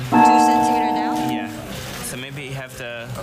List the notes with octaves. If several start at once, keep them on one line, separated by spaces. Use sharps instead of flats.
A#3 B3 D#4 A5 G#6 A6